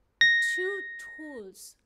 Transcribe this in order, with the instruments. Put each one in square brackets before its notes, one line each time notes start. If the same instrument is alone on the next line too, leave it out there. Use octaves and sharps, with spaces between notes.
[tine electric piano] A#6